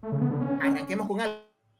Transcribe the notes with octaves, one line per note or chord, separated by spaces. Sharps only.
A3
C#3
B3
D3
C#4